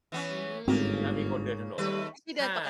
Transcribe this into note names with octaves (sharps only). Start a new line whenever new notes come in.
E3 B3 C#4
G1 G#2 C#3 A3 A#3 C4 F#4
D#2 G3 A3 B4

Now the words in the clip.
ถ้ามีคนเดินถนน